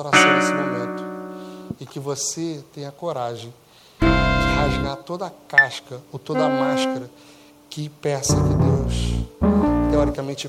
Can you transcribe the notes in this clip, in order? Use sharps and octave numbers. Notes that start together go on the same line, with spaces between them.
F#3 D4 D#4 C#5 D5 F#5
F1 C2 G2 E4 C5 F5
A6
C4
B1 F#2 D3
F#2 C3 E3
A#1
D#2 G3 G#3
A#1 D4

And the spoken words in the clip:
oração nesse momento. E que você tenha coragem de rasgar toda a casca ou toda a máscara que peça que Deus, teoricamente